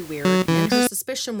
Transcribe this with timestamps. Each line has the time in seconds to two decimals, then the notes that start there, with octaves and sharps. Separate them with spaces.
0.25 F#3
0.48 E3
0.72 B3